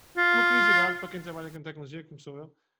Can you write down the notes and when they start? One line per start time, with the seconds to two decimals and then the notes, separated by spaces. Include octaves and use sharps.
0.17 F4